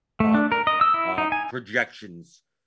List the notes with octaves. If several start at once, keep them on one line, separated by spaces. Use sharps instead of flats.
A3
D4
A#4
D#5
E6
E4
D#4
G#5